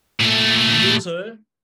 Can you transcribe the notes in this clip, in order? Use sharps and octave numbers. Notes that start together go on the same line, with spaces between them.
A#2 A3